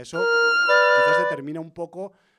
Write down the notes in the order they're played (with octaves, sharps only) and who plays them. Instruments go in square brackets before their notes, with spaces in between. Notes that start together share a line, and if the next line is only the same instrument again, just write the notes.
[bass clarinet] A#4 [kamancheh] F6
[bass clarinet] B4 [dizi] D5